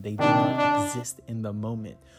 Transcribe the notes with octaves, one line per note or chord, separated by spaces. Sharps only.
C3 D#3 D4
D4